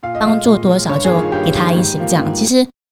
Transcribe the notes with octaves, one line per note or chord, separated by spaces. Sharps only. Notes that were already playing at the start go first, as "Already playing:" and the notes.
A#2 F5
D#5
G#3 F5
A#2
G#3
G2 C#5
G#4
D#3 A#3
F4
G2 G4
D#3 A#3
G#2
F3 A#3
G#2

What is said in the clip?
帮助多少就给他一些，这样其实